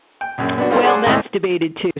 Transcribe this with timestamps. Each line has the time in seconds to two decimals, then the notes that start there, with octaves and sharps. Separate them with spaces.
0.21 G5
0.38 A#1 F#2
0.58 B3 D4 F#4
0.70 G3 D#4 F4 A#4 C5 C#5
0.83 G#4 A4 C5 D5 F#5 G#5
1.06 D#2 A2 C3 G#3 D#5 E5